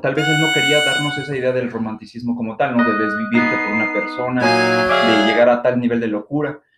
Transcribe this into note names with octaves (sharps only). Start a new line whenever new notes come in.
F#5
D#5 F#6
B3 D#4 C7
A#2 F#3 D#4 F5 G#5 G#6
G#4 D5 E5 F5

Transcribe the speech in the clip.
Tal vez él no quería darnos esa idea del romanticismo como tal, ¿no? De desvivirte por una persona, de llegar a tal nivel de locura,